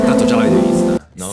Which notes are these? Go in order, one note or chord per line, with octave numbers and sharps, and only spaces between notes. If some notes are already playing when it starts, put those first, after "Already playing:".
Already playing: A3 B3 C4
B3
A3
F3
G3
F3